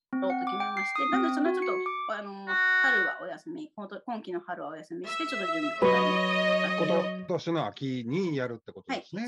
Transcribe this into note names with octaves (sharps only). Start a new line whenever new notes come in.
C4
F#5
D6
G5
C7
D#6
C4
F#4
C#7
D6
F#4
E5
F#3 B4 C#5 D#5 C#6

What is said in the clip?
ろうと決めまして、なんでそのちょっと、あの、春はお休み、今期の春はお休みして、ちょっと準備期間にあって今。年の秋にやるってことはい、ですね。